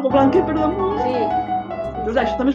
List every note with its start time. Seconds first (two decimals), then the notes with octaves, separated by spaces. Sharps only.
0.10 A2 G#3 B3 D4 F#5 A5
0.33 F#5 A5
0.56 F#5 A5
0.79 A5 C#6
0.91 G#5
0.97 F#5 A5
1.13 E5 G#5
1.30 F#5
1.48 F#5
1.71 E5
1.95 F#5
2.18 E5 G#5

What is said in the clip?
algo blanc per damunt, Sí, doncs això també